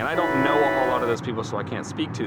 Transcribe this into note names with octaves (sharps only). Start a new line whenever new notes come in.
E3 F#3 D#4 E4 A4 B4